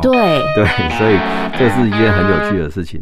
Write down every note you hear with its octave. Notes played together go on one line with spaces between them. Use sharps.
D#5
B3
A#2
F#2 A3
E2 G2
G#3